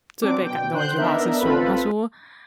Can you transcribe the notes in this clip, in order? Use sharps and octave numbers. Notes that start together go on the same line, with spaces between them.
F#3 C4 D4 D6
B2 G5
D3 C5 F#6 G6
B3 D4 D#4 A#4 E5
A1 C4 F4 A4 B4 B5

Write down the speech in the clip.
最被感动的一句话是说，他说，